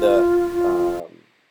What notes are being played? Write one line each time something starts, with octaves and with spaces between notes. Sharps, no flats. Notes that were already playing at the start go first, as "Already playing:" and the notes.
Already playing: F4
F4